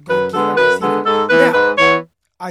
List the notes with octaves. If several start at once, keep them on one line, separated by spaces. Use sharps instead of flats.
F#2 B4
D3 G#3 B3 A4
F#2 B4
D3 G#3 B3 A4
G#2 A4
E3 B3 B4
G#2 B4
E3 B3 C#5